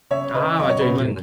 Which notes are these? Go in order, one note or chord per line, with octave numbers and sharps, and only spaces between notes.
C#3 C#5 E5
C#3 B4 D#5
F#3 D#5
C#5
C#3 B4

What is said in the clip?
아 맞아 이번 기억나요?